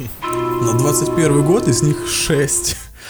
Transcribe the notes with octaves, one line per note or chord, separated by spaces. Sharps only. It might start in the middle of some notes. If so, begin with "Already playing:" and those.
B2 D#4 F4 B5 C6 E6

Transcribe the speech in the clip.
На 21 год из них 6.